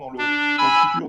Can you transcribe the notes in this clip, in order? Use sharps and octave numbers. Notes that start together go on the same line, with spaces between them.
D4
G#5 B5 E6